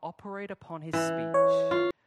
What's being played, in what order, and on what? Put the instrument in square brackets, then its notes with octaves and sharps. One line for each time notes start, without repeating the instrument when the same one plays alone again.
[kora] E3
[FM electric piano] C#5
[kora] F4